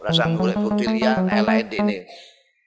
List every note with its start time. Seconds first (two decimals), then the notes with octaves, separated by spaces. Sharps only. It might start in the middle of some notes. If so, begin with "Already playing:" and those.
0.09 E3
0.25 E3
0.40 F#3
0.56 G#3
0.71 G#3
0.87 A3
1.02 A3
1.17 F#3
1.32 G#3
1.48 A3
1.79 G#3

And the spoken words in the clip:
rasa golek bukti liyan elek ndekne.